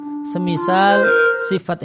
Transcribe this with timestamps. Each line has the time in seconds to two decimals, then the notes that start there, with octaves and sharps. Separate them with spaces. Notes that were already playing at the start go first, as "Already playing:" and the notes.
Already playing: D4
0.56 F4
0.87 C5
1.04 A#4